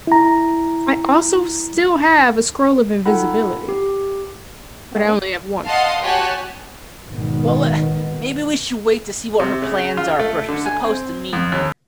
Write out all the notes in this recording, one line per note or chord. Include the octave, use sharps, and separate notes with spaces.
E4 A#5
D#4 F4 A4 F#5 G5 B5
G4
D#5 F5 F#5 A5 C6 D#6
F#4 G4 C#5 G#5 A5 F#6
G#1 B2 D#3 B3
C3
C#3
F4
A3
D3
G#5
C4
F2
D#2